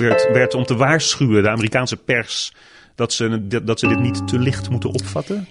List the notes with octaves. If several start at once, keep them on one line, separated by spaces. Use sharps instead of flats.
A4 C5 E5
G2 C#4 D6 E7